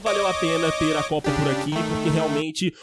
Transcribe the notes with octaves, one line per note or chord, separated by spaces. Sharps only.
C#5 D#5 D6
C#3 D4 G4
D#3 A3